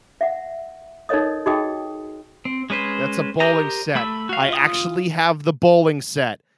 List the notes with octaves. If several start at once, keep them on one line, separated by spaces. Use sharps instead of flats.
E5 F#5
D#4 A4 A#4 C#5 D#5 D#6
D#4 F#4 G#4 D#5 G5 D#6
C4
G#3 C#4 B4 C5
G4 A#4 C5 D#5 A#5
A3 B5 E6
F#4 F5
F4 D#6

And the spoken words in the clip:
That's a bowling set. I actually have the bowling set.